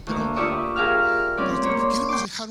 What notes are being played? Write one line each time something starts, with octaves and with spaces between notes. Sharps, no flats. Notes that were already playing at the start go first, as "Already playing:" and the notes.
D2 A#3
F4 G4 D5 E5 C#6 D#6
G4 G#4 A#4 E5 F5 F6
C4 C#4 D5
A#3 C5 C#5
G5 C6 D6